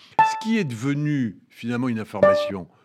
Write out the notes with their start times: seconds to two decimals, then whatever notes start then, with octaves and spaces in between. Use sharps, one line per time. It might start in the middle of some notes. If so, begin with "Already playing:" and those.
0.19 A5
2.23 D5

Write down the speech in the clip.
Ce qui est devenu finalement une information